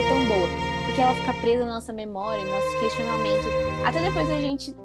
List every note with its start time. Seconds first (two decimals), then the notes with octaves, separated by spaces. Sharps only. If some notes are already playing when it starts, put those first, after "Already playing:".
Already playing: D#2 C#3 F3 A#4
0.58 A#4
2.25 D#2 D#3 C5
3.92 C5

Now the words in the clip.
é tão boa, porque ela fica presa na nossa memória, nossos questionamentos, até depois da gente